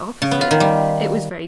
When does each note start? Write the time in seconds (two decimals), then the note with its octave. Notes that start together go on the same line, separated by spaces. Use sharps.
0.22 C#3
0.31 B3
0.41 F4
0.51 D#3
0.60 G3